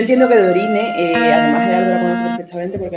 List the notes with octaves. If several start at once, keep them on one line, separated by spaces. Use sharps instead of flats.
F5
A#3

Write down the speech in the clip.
entiendo que Dorine, eh, además Gerardo la conoce perfectamente porque